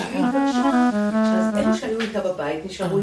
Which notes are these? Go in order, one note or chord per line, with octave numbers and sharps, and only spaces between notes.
B3
C#4
B3
C#4
B3
G#3
A3
G#3
A3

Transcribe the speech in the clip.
כשהיא התגרשה, אז אלו שהיו איתה בבית נשארו אה.